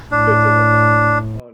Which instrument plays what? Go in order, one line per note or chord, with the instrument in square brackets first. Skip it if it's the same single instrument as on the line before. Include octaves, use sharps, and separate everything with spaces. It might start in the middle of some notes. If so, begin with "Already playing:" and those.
[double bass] A2 [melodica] D4